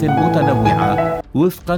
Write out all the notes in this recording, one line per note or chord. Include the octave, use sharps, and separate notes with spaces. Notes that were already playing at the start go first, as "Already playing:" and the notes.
Already playing: A2
F#5
E3 G#5
A2 G#5
E3 G#5
F#5
E3
E5